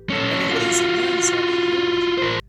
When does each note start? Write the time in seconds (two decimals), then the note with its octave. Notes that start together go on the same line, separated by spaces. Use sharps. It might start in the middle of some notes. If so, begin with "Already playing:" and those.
0.10 C#4 A4
0.49 F4 F#4
2.18 A#4 C5